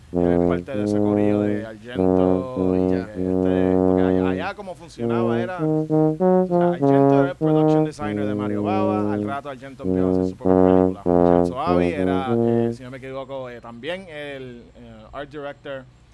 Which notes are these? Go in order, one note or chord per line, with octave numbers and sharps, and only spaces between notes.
F2
G#2
F#2
F#2
F#2
A#2
D#3
D#3
F#3
F3
C#3
D#3
G#2
F#2
F#2
F2
F2
F#2
A#2